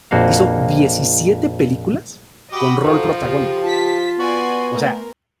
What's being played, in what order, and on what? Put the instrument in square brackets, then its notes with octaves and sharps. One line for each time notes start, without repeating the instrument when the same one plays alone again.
[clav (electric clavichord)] A#1 F2 A#3 F#4 C5 F5
[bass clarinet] F#4 [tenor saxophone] G4 [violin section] D#5 F#5 B5
[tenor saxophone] F3 [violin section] D#4 F4 [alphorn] A4
[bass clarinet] C#3 [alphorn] G4
[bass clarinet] F4 [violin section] A5 B6
[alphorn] B3 [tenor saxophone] F#4 [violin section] D5 G#5 C6
[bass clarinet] A3 [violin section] A#4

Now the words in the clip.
hizo 17 películas con rol protagónico. O sea,